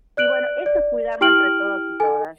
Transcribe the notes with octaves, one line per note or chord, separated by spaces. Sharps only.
D5 F#6 D7 F#7
D5
E4 G4 G5 F6 D7 F#7
A4 G#5